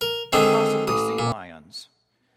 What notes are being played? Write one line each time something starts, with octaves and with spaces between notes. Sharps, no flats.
A#4
D3 D#3 G#3 C4
A1 D#6
A#2